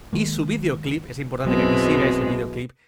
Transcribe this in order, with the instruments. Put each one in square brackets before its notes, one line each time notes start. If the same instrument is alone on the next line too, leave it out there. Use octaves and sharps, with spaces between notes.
[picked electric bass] D#3 G#3 A#3
[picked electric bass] B1 F#3 B3 [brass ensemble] F#2 C4 [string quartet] B2 E3 G#3